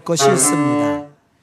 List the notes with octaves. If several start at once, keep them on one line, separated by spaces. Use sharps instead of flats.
C#3
C3
D3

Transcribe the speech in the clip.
것이 있습니다.